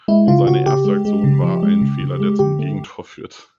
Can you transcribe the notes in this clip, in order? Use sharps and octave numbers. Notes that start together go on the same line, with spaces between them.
G#3 E4
C#3 F4
C#3 F#4
C#3 G4
G#3
G#3
C#3
F3
G#3
C#3
C#3
G#3
D3 G4
A3